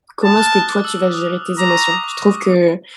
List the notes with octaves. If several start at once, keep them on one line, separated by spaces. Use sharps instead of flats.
A5 D#6
F#6
F6
D6
E6
E6
D#6
A#5 D6
C#6
D6
D#6
D6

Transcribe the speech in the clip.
comment est-ce que toi, tu vas gérer tes émotions? Tu trouves que